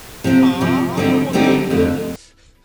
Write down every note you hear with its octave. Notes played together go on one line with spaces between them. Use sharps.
C3 F3 C4
C3 F3 C4
D3 G3 C4 D#4 G4
D3 G3 C4 D#4 G4
F2 D3 A3